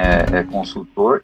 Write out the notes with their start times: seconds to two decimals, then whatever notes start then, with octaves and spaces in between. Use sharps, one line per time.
0.04 F4
0.12 G#3
0.19 A#3
0.27 C#4